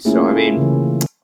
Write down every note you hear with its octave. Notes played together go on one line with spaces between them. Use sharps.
A3 A#3 C#4 E4 F4 G#4
C#3 E3